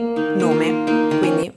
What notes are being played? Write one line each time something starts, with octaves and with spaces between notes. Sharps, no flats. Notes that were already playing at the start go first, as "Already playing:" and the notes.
Already playing: A#3 A#4
D#3 D#4
A#3
F4
A#3
A#3 D#4
D#3
C#4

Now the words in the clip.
nome, quindi